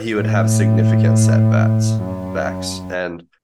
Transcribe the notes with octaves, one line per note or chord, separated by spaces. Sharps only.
A2
F#2